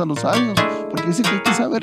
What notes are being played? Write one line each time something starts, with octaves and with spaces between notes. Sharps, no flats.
A#2
G4 C#5 D5
G#3 A3 D4 E4 G#4
E4
G#4 A#4 B4 C#5 G5 A#5
A#3 F#4 G#4 A4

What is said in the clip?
a los sabios, porque dice que hay que saber